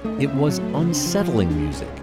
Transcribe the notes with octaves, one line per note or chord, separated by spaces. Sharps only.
A3
C#3
C4
F#3
A3
C#3
D4
F3
F3
A#3
D4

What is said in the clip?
It was unsettling music,